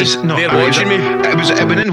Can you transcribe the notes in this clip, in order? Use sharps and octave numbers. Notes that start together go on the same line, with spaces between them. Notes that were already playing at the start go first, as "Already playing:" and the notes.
Already playing: B2 F#4
B2 G4
F#4
G4
E4
E4
A2 E3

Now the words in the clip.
this- no, They're aye, it was watching at- me." Uh, it was it went in